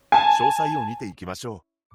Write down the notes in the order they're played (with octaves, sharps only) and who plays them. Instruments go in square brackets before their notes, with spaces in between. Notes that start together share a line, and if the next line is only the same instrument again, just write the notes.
[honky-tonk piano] G#5 A5